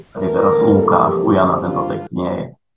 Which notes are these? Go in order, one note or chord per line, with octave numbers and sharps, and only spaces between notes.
E2 E3 A3 C4 A#4
F2 D3 A3 C4
G2 E3 A#3 A4
F2 C3 F3 G4
F2 D3 F3
G2 D3 G3 D4 F4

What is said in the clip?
aj teraz Lukáš. U Jana tento text nie je.